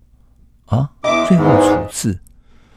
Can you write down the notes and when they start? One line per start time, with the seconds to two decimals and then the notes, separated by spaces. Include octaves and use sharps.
1.04 E2 D#5 E5 D6
1.34 E2 G#2 E3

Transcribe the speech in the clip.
啊，最后处置。”